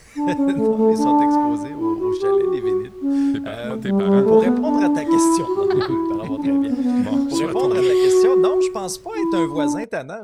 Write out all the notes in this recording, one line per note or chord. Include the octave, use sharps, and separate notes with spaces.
D4
C#4
A3
A3
D4
E4
F#4
G4
F#4
F#4
C#4
A3
G3
G3
A3
B3
D4
E4
F#4
G4
F#4
E4
C#4
D4
C#4
B3
C#4
B3
C#4
E4
F#4
E4
D4